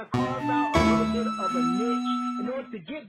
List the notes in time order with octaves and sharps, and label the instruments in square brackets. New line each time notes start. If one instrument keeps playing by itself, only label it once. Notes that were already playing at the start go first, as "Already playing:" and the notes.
[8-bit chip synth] B2 [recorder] D#5
[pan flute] D4 [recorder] A5
[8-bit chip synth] D#2 E4 C#6 [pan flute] A3 [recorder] E6
[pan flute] B3